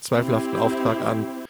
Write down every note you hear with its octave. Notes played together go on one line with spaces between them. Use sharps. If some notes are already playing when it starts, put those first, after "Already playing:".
C4 E4 G4